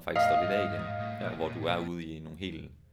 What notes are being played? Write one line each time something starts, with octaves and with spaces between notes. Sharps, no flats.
A2 D#5 F5
G2
G#2
A2
A#2
A#2
A#2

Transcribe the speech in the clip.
faktisk står lidt af igen, Ja. og hvor du er ude i nogle helt